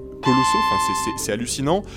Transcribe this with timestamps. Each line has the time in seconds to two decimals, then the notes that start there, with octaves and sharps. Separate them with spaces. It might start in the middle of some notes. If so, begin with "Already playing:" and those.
0.24 A5 C6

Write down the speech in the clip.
colossaux, enfin, c'est hallucinant.